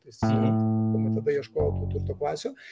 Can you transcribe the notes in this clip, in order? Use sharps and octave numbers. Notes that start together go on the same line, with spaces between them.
A2
F#1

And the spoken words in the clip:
Tais, mhm atitinkamai tada ieškojau tų turto klasių.